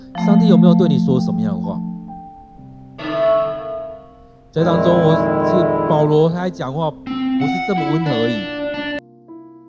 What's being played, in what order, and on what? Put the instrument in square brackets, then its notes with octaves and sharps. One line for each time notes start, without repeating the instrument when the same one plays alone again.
[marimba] F3 A3
[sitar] A2 D3 E5
[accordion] F2 A#2 D#3 G#3 E4
[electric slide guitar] C4
F#5
E4
D4
D4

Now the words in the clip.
上帝有没有对你说什么样的话？在当中，我其实保罗他讲话不是这么温和而已。